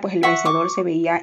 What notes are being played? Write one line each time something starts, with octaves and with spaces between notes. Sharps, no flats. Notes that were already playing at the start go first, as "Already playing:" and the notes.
E5 F#5 C#6
C#6 D6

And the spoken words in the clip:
pues el vencedor se veía